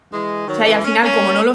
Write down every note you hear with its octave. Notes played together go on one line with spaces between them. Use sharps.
E3 G#3
D#3 F#3
C#3 E3
C#4
A#3 C#4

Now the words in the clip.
O sea, y al final, como no lo